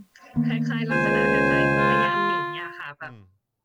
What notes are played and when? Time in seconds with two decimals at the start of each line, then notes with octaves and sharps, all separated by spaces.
0.36 D#3 A#3 B3
0.90 C#2 C5 G#5
1.77 F4